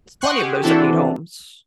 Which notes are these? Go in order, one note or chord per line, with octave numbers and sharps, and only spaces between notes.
D#5 F#5 G5 C6 C#6 F#6
G4 G#4
E3 C4 D4 E4 F#4 A4